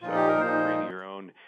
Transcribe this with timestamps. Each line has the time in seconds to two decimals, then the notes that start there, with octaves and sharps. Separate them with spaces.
0.02 A#2 F3 D#4 F4
0.15 G4
0.28 A#4
0.41 A#2 F3 D#4 C5